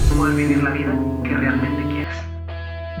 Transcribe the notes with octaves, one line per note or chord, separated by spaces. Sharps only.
D3
C#3
C3
B2
C#3
C#3
C3
D3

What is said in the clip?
poder vivir la vida que realmente quieres.